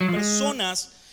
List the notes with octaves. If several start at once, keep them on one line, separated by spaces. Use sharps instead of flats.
F#3
F3
G#3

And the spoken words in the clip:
personas